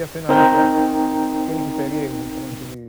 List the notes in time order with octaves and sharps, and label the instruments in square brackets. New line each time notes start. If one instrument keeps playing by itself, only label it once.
[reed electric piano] C4 D#4 A#4 G5 A#5 G6